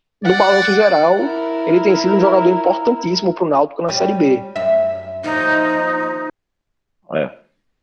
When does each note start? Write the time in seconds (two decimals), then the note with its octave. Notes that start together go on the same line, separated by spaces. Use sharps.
0.25 D5 F#5
1.19 E4 A#4
3.89 G3 C#4
4.56 F#2 E5
5.24 D#2 F3 D#4